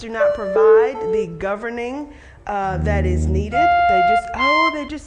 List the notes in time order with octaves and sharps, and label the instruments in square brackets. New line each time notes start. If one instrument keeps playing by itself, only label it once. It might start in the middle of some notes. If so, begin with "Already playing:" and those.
[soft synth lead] D5
A4
A4
[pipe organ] D#2
F5
C6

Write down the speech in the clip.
do not provide the governing uh, that is needed. They just, oh, they're just